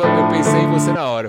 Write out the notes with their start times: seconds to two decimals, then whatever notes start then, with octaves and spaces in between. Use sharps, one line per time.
0.03 A2 F3 A3 D4
0.45 D3 F3 A3